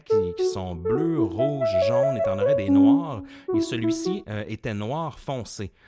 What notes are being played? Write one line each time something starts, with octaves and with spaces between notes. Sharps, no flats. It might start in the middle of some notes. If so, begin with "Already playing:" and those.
A4
F#4
A4
F#4
E4
E5
E5
E5
C#5
C#5
E5
E5
C#5
B4
C#5
C#4
F#4
E4
E4
F#4